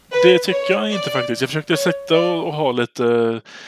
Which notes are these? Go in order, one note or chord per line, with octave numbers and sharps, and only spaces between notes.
B4
C#5
D5
C#5
D5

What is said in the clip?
det tycker jag inte faktiskt. Jag försökte sätta och, och ha lite,